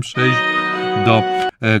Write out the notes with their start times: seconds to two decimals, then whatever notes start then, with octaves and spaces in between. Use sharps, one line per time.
0.16 D#3 F#3 B3 D#4 D#5
0.75 F#4 F#5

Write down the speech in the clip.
przejść do e,